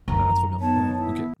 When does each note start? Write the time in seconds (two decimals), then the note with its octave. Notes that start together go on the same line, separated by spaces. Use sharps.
0.08 F#2 D#3 A#5
0.60 B3 D#4 C#5 A5
0.94 E4